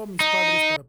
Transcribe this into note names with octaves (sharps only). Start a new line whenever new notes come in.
D#4